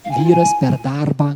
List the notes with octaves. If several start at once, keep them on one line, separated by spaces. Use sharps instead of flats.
F5
G#5
E4
F4
G#5